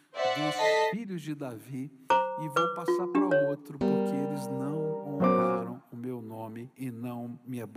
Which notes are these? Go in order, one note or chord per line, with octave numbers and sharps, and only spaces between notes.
C5 D5 E5 F#5
A4 D#5 A5 B6 C7
C5 A#5 D6
B4 D6
F4
D4 G4
C#5
G3 B3 A#4
F#3 B3 C#4 F#4 C5 D6